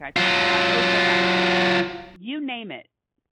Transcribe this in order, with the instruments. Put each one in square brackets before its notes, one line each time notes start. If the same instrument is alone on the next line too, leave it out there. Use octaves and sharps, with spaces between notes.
[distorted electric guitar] F#3 F4